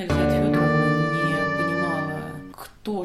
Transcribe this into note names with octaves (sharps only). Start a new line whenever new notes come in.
A#1 D#2 D3
D#3 D5
F#2